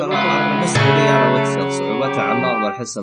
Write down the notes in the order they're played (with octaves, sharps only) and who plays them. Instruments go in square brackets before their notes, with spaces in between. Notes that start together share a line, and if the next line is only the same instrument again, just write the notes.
[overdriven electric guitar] C#2 F4 [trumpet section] E5 F#5 B5
[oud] C#3 [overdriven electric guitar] F#3 [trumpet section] A3
[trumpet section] G4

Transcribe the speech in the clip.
أنا. أنا بالنسبة لي أنا Witcher صعوبتها على ال normal احسها